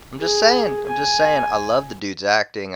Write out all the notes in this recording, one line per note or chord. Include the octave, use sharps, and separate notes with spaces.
G#4
G#5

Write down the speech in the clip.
I'm just saying. I'm just saying. I love the dude's acting.